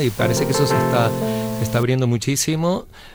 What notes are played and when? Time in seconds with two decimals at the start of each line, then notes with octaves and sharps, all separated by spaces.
0.19 C3 F3 A3 A4 C5
0.37 G4 A#4
0.54 A4 C5
0.70 C3 F3 A3 A4 C5
1.22 A#2 A3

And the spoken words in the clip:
Y parece que eso se está, se está abriendo muchísimo.